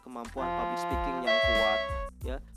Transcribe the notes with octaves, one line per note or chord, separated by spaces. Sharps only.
F3
C#5 E5